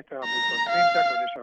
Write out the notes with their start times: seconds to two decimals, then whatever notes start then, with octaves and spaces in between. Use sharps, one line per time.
0.24 A#5
0.69 F5